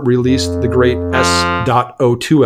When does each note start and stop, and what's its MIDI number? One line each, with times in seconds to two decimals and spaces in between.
0.18 1.70 41
1.13 1.64 53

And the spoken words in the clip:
released the great S.02